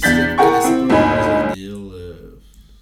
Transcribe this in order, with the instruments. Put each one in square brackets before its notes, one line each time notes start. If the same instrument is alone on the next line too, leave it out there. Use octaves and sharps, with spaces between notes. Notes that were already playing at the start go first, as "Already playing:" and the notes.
[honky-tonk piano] E2 D4 G6 A6 B6 F#7
E4 G#4 A#4 F#5 G5 C#6
C4 E4
G1 D2 A#2 D#4 G#5 B5